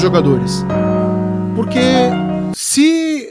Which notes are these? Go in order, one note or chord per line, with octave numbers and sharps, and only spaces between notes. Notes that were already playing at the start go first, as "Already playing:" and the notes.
Already playing: C#2 C#3 F#3
G#2 F#3 D#5
D#5
F#2 D#3 F#3 F5
F#5
F5
D#5